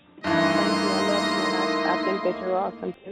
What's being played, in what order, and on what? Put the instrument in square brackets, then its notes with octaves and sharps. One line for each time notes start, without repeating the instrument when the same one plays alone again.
[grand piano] G2 E3 [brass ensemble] A3 A#3 [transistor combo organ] D#4 E4 C6 [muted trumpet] D#5